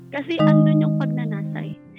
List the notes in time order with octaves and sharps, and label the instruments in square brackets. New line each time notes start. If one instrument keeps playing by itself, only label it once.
[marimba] D#3 G#3 D#4